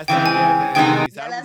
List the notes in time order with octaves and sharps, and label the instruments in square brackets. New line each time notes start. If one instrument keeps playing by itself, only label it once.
[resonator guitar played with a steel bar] C#3 E3 G#3 C4 [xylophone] G5
[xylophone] G#5
[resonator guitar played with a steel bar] C3 D#3 G#3 B3 D#4 [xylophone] G5